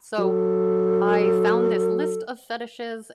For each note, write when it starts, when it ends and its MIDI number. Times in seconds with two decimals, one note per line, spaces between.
0.19 2.19 54
0.19 2.19 69